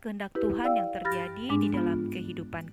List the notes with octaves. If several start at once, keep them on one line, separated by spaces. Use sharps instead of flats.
E4 G4 B4
D5 F5 G5 E6
G4 B5 F6 A6 A#6
G#2 G#3 D4 D6
B3 F4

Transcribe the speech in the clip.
kehendak Tuhan yang terjadi di dalam kehidupan